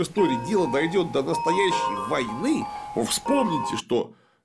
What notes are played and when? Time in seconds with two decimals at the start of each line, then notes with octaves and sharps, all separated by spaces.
0.18 D4 F4 C5 A#5
0.57 A#5
0.65 G#5
0.73 G5
0.82 G#5
1.33 A#5
1.47 A#5
1.52 C6
1.71 D4 G#4 C5 A#5
1.84 C6
1.97 D6
2.29 G#5
2.48 G5
2.62 G#5
2.76 G5
3.26 D#4 G4 C5 A#5
3.39 C6
3.51 A#5
3.63 G#5